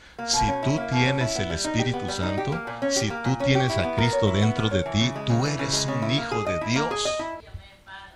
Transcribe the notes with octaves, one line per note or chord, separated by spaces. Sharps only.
A#3
B2
C#4
E4
A#3
B2
C#4
E4
B3
G3
D#4
G4
B3
G3
D#4
G4
A#3
A#2
C#4
G4
A#3
A#2
C#4
G4
E4
B3
A#4
C#5
E4
B3
A#4
C#5
E3
C#3
G#3
C#3
E3
C#3
G#3
C#3
E4
A#3
G#4
D#5
E4
A#3
G#4
D#5
E4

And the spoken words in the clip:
si tú tienes el Espíritu Santo, si tú tienes a Cristo dentro de ti, tú eres un hijo de Dios.